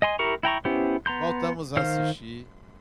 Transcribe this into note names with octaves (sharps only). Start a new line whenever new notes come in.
D#5 G#5 C6
E4 G4 A#4 A#5 C#6
E4 G5 A#5 C#6
B3 C#4 E4 G4 C5
B3 A#5 C6 G6
D#3 C5 F5 F6